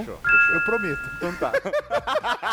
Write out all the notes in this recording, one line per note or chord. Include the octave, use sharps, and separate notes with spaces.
F6 G#6 E7